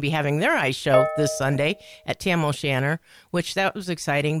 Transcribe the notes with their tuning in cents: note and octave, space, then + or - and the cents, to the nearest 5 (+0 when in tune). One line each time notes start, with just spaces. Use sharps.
A#4 -35 D#5 +5 G5 +0